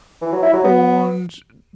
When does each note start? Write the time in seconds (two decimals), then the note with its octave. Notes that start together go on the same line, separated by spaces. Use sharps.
0.21 E3
0.32 F#3
0.43 E4
0.53 F#3
0.64 B3